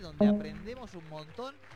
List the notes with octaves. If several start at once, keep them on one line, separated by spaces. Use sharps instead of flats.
G#3